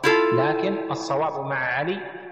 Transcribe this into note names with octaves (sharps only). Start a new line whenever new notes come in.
E4 F4 A4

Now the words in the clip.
لكن الصواب مع علي